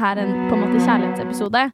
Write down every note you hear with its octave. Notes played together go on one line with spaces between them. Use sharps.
F#3 B3